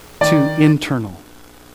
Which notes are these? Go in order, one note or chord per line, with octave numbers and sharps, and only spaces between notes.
D#3 D5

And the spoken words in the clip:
to internal.